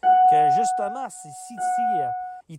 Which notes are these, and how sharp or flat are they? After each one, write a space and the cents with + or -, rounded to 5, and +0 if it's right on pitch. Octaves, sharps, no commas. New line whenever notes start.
F#5 +0
F#5 -15